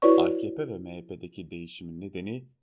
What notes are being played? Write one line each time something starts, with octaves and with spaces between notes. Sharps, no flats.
E4 F#4 B4 C#5 D5 C#6